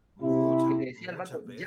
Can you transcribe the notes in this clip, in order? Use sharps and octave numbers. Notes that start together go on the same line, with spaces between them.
C3 E4